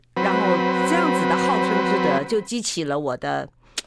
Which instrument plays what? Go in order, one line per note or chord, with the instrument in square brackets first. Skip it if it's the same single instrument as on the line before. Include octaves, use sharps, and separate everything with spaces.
[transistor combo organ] F#3 C4 B4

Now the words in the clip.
然后这样子的好生之德就激起了我的